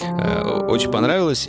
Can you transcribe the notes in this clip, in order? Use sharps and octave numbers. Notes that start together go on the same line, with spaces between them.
F3
G#3
G3
B2
D#3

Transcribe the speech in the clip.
А, Очень понравилось.